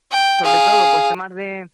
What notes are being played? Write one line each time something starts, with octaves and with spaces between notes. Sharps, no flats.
G5
G#4 F5